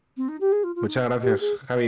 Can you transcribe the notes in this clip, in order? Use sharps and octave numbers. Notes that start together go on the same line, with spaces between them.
C4
D#4
G4
G#4
F4
F4
D#4
G4
G#4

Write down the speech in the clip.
Muchas gracias, Javi.